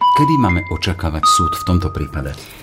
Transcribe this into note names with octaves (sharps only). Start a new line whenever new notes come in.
B5
C7
D#6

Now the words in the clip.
Kedy máme očakávať súd v tomto prípade?